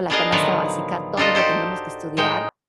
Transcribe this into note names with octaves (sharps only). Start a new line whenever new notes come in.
B3 D4 G#4 A#4 D#5 F5
A2 D3 D#3 F3 F#3 B3
D4 D#4 F4 A4 D#5
F#4 G4 A4 C5
A2 G#3 D#4 G5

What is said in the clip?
la canasta básica, todos lo tenemos que estudiar